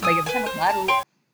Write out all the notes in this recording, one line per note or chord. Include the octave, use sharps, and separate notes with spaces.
G#5 D#6 E6
B4 G#5
C5
A5 A#5
C#5 G5 C6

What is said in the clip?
sebagai besar anak baru.